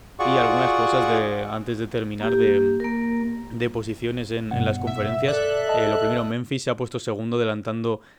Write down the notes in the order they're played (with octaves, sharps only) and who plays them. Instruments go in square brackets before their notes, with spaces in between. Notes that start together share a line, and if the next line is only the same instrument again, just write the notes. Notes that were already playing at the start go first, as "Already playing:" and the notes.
[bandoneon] F4 F#4 G#4 D5 F#5 C#6
[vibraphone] A#3 G4
A#3 A#4
[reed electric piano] G2 B2 F#5
[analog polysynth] E5
[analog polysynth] A4 E5 F#6 [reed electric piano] D5
[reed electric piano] D#5 A5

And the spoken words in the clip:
Y algunas cosas de antes de terminar de, de posiciones en, en las conferencias. Eh, lo primero, Memphis se ha puesto segundo adelantando